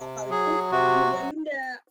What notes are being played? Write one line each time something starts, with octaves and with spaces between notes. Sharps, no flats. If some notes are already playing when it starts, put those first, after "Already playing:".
Already playing: C3
F#3 G#4
C3 F#4
F#3